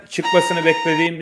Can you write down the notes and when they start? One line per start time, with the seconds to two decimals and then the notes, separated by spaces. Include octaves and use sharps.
0.23 A#5
0.65 A#5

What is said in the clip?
çıkmasını beklediğim